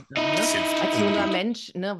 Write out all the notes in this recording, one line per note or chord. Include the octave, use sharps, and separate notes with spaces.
D#4 E4